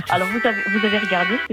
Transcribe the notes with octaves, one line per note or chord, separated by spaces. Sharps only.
A4
G4
F#4
G4
F#4
E4